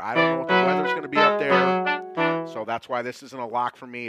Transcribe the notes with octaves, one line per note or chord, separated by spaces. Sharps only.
E3 D5
F#3 B4
B4
G#3 A4
F#3 B3
D4
E3 D4